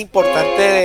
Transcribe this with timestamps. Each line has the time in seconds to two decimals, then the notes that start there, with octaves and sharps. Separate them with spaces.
0.18 C4 F4 G#4 C#5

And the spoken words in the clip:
importante